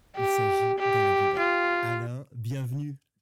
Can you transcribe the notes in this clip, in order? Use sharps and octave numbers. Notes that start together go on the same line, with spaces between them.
G4
G4
F4